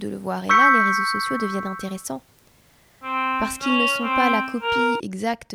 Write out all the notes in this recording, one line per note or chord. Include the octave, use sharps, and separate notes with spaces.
C#6 E6 G6 B6 C#7
C4
C#4
C4
A#4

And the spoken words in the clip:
de le voir. Et là les réseaux sociaux deviennent intéressants parce qu'ils ne sont pas la copie exacte